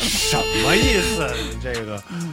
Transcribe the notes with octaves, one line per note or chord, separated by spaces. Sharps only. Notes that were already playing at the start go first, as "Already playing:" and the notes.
A4 F6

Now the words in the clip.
什么意思？你这个，